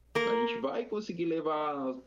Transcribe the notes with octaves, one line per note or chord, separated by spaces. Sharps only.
A#3 A#4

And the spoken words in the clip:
a gente vai conseguir levar,